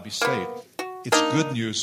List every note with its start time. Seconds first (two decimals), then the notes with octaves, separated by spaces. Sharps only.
0.21 A#3 B3
0.79 F#4
1.12 A#3 D4 D#4 D#5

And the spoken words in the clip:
be saved. It's good news